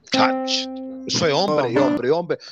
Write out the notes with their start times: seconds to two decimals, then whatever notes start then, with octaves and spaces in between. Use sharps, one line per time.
0.14 C4
1.76 D4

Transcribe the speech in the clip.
Chach. Soy hombre y hombre y hombre.